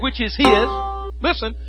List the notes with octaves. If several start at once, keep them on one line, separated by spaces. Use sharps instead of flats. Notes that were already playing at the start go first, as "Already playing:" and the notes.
C4 G4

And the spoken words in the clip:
which is His, listen,